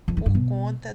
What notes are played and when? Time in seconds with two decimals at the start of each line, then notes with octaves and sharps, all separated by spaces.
0.08 F2
0.17 E3
0.26 G2
0.35 B2